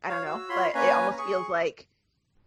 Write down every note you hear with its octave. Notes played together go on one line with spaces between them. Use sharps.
C#5 F5
F#4 E6
F4 C#5 B5 C6
A#3 C#4 B4 C#5 G#5 A#5
G#4 C#6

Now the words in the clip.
I don't know. But it almost feels like